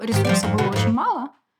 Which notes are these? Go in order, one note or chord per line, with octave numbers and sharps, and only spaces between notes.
G#2 D#3 G4
F3 G3 D5
F2 G#2
B2 D3 F#4
F2 G#2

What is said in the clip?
ресурса было очень мало,